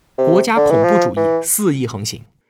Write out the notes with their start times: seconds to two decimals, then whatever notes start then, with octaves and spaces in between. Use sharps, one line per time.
0.18 C3
0.56 D3
0.70 E3
0.83 F3
1.17 E3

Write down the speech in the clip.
国家恐怖主义肆意横行。